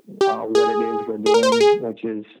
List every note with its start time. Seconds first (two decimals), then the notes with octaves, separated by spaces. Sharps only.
0.21 G4
0.55 G#4
1.26 G#4
1.34 A#4
1.43 C5
1.52 A#4
1.61 G#4